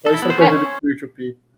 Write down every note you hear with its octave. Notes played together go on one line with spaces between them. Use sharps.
A4
E4
B3
C5
C#4